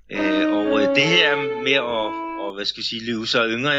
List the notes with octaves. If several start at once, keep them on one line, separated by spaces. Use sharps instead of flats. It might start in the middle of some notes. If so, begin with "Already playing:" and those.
D#4
C#4
A4
E4